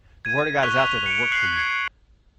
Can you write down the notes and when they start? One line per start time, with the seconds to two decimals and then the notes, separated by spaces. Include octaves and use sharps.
0.25 G#6 D#7
0.63 C#6 F#6 B6 F7 G7
1.06 C#7 D7
1.32 F#6 C7 F#7
1.52 G#6 C#7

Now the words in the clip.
The Word of God is out there to work for you.